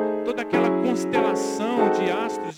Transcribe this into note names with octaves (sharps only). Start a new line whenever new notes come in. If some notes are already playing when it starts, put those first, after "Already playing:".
Already playing: A3 D#4 G#4 C5
F#3 C#4 E4 G#4
G#3 C#4 F#4 A4 C5
G#3 C4 D#4 F#4 A4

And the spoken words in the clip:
toda aquela constelação de astros,